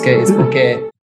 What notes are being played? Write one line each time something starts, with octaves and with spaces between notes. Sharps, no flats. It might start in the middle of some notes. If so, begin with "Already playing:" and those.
Already playing: E3 G3 A#3 C#4 A4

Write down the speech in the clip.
que es porque